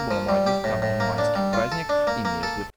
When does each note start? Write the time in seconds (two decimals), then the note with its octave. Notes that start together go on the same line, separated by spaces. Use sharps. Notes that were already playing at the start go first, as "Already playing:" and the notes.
Already playing: A#3
0.11 F3
0.29 G3
0.47 G4
0.64 A2
0.82 A2
1.00 A#3
1.18 D4
1.35 G3
1.53 F4
1.72 A4
1.89 D4
2.07 A#3
2.25 A#3
2.43 A4